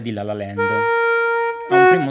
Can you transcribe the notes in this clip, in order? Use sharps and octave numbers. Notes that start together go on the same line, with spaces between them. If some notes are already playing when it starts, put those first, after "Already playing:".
A#4
F#4